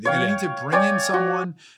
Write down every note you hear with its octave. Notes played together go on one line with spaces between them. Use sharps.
C#5 F5 G5
C#5 D5 G5 G#5
F#4